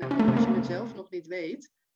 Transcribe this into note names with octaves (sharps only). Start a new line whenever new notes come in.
C3
C#4
A3
C3
A#3